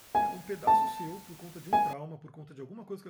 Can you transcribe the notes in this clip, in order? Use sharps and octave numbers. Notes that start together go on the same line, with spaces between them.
G#5
A5
G#5